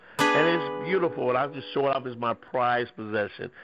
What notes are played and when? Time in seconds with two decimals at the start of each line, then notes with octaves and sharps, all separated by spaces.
0.19 B3 D4 G#4 B4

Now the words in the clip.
And it's beautiful, and I just show it off as my prized possession.